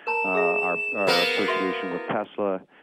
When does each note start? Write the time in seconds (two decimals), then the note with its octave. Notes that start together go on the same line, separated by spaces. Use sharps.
0.07 A#4 A5 A#5 E7
0.34 G#4 E5
1.07 A#3 B3 A#4
1.48 F#4 E5
1.91 E4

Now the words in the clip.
uh, our, our association with Tesla,